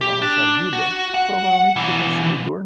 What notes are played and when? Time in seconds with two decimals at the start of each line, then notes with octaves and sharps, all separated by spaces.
0.01 G4
0.22 D4
0.73 F#4
1.14 F#5
1.76 B1 E3